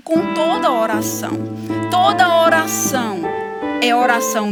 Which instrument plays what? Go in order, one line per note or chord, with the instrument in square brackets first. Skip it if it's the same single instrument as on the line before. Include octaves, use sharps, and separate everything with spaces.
[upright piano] G3 [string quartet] E4
[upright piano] B3
A2
A2
[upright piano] A2 [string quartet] E4
[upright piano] A2 [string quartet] F4
[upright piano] A2 [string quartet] G4
[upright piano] G3
[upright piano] G4 [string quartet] A4
[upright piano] D4 [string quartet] B4
[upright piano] A3 [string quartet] C5